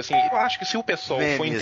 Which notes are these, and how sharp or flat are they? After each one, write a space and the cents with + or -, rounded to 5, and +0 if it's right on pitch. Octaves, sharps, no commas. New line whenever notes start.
F#5 +25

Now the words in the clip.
Assim, eu acho que se o pessoal for Memes.